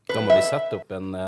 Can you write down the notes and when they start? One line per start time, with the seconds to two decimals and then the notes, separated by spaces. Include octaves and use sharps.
0.09 B4
0.30 E5